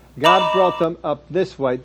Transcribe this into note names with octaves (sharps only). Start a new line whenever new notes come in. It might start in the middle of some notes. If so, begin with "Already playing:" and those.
D#5 A#5 B5 D6 E7